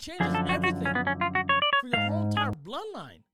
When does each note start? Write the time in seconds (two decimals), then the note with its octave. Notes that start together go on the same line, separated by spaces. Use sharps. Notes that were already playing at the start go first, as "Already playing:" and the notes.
0.20 F#2 D3 F3 G#4
0.35 A4
0.49 F#4
0.64 F#4
0.85 C#4
0.95 B3
1.07 C#4
1.21 F4
1.35 F#4
1.49 C#5
1.62 D5
1.73 C#5
1.93 G#2 F3 F5
2.37 G#4